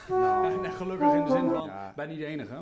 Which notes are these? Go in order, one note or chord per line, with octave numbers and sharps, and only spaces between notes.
F#4
D4
C4
E4